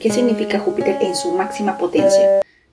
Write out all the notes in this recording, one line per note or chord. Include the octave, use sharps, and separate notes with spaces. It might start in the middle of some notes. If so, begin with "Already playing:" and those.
G#3
C#4
G3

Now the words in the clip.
¿Qué significa Júpiter en su máxima potencia?